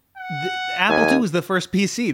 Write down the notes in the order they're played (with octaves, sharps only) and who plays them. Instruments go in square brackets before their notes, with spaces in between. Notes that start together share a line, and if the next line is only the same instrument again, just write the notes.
[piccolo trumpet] F#5
[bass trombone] D#2 [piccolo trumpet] G#5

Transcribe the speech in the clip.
the, Apple II was the first PC.